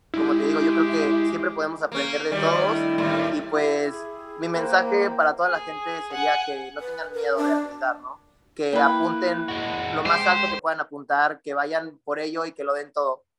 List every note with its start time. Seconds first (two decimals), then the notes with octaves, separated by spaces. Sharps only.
0.14 G#3 E4 G4
1.92 A#3 C#4
2.31 D#3 G3 F#4 C#5 D5
2.60 A3 D4 E4
2.98 D#2 A2 G3
3.56 E4 G4
3.93 G#4
4.55 A#3 B4 C5 G5
5.46 G#4
6.12 F#5 G#5
6.80 B4
7.14 A#4
7.36 D4
8.73 A#3 E4 B4 G5
9.48 G#3 F#4
10.06 G#3 G4 C5